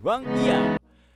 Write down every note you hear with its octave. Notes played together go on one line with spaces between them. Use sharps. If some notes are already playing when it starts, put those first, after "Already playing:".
C#3 E3 G#3 B3 D#4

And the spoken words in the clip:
ワンイヤー